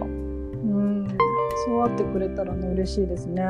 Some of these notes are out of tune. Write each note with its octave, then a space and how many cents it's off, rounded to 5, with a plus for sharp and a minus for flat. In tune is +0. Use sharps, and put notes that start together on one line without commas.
A#4 +0 C6 +0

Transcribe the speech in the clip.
ーうん。そうあってくれたらね嬉しいですね。